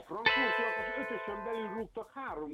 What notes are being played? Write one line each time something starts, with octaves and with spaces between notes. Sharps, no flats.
A4 B4 C5 E5 B5